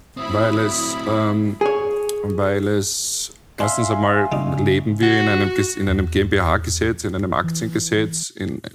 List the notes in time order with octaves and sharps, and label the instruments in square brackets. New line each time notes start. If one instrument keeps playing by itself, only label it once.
[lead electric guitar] A2 C4 [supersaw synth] E4 B5 [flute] D#6
[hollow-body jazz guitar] G#4 C#5
[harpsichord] D4 [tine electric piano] E5 F5 C6 [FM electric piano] G#5
[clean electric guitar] C#3 [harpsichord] G3 D#4
[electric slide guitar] F#4
[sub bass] E2
E3